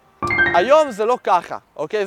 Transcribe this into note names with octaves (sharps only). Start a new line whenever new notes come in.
D6
C7
G6
A#6